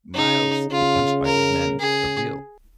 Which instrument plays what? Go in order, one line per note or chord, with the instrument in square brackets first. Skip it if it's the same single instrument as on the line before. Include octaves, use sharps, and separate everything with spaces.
[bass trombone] C#3 [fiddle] D#4
[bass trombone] C#3 [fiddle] F4
[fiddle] A#4
[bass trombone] C#3 [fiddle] G#4